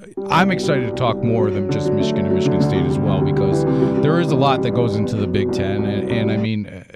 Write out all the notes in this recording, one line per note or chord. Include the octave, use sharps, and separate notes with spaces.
G3
C2
B2
G3
G3
C2
G3
B2
F#3
F#3
D3
F#3
A3
F#3
F#3
D3
D2
C3
G3
D2
G3
G3
E3
C3
G3
G3
G3
A1
A1
G3
A1
A1
B3
F#3
B2
C2
B2
C2
F#3
C2
G3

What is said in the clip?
I'm excited to talk more than just Michigan and Michigan State as well because there is a lot that goes into the Big Ten, and, and I mean,